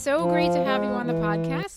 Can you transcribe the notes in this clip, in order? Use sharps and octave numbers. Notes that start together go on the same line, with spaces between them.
F3
G#3
E3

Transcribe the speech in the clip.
so great to have you on the podcast.